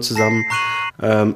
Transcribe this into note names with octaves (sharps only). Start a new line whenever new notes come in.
A5 A#6 C7
A#5 C#6 F#6 C7 D#7 F#7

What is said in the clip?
zusammen, ähm,